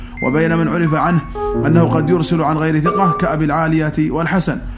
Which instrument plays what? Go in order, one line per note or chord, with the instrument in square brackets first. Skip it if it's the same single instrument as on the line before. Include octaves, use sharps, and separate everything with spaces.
[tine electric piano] C7
A3
C#6
G#4
A#2
C4
[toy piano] G#4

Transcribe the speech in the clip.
وبين من عرف عنه أنه قد يرسل عن غير ثقة كأبي العالية والحسن.